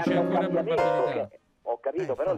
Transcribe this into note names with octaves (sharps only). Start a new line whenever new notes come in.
F3 F#3 C#4 D#4
B4 C5 D5 F5 A#5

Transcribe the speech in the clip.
c'è ancora probabilità. cioè, ho capito Eh, però infatti.